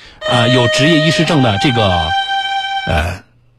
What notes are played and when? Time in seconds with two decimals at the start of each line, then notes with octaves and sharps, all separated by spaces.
0.22 D#5
1.24 G5